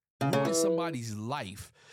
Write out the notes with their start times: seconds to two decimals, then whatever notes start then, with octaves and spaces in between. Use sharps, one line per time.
0.21 C#3
0.33 C#3
0.45 E3